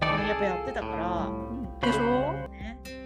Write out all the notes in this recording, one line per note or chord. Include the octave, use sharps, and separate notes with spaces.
D#3 E3 A3 D#4 A4 D5
G#4 A4
A2
C#3 F#4 C5 B5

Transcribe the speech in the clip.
いうのやっぱやってたから、でしょ？ね、